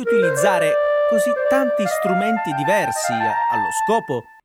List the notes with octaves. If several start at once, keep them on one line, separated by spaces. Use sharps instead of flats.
A#4
C5
D5
C5
D5
F5
D#5
F5
F5
A5
G5
A5
G5
D#5
F5
G5
A5
A#5
A5
A5